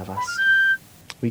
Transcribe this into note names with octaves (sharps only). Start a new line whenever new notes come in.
B5
F6
G6